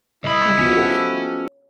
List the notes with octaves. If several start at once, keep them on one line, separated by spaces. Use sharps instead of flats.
C2 E4 D#5 B5
F3 B3 C#4 F#4
G4 A4 F#5